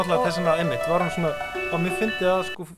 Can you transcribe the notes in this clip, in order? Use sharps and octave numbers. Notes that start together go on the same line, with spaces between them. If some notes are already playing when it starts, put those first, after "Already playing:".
Already playing: B4 A6 F#7
D5
E5
E5 A6 E7
D5
E5
F#5 E6 A6 F#7
D5
F#5
F#4 A6 E7
F#4
F#4
A6 F#7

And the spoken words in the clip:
alltaf, Og- þess vegna einmitt var hún svona, var mér fyndið að sko